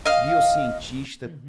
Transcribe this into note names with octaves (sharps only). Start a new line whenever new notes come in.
D#5 F5